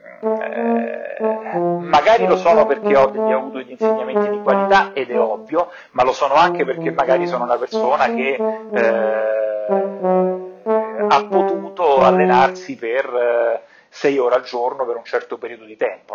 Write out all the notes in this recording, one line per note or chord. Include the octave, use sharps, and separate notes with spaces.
A3
A#3
A3
F3
F#3
A3
G#3
A3
A3
G#3
G3
A3
F3
E3
F3
A3
A#3
A3
G#3
G3
F#3
A3
G#3
G3
F#3